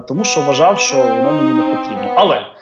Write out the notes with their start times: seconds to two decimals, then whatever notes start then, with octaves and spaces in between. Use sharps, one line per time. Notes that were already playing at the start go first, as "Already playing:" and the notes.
0.17 B3
0.88 C4
1.25 D#4
1.60 C4
1.96 B3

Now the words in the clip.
тому що вважав, що воно мені не потрібно. Але